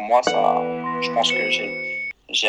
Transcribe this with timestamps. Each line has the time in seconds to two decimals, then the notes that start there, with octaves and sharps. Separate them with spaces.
0.27 E3 B3 A4 B4 D5 F#5
0.84 C6 A#6
1.30 F#4 C5 C#7 E7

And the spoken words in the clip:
moi, ça, je pense que j'ai j'ai